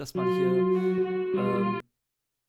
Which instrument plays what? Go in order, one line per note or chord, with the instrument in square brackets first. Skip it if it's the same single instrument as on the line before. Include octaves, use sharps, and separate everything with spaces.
[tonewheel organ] F#3 [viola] F4
[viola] F#4
F#4
[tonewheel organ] G3 [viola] F4
[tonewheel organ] G3